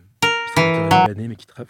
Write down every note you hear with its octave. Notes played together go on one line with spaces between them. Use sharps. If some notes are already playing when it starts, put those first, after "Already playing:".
A#4
E3
F#3